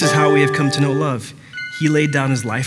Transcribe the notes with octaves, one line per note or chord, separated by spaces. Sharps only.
D3 G4 D5 G#6 A6
F#6 C7